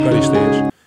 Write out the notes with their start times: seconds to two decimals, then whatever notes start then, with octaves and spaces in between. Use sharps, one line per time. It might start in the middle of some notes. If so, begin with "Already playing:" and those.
Already playing: C#3 D#4
0.11 C#3 F#4
0.34 G#3 G#4